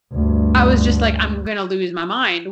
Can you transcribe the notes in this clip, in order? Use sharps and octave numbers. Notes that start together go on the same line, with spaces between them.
D2 G2